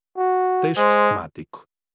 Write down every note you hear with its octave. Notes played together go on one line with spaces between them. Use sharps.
F#4
G#3 C5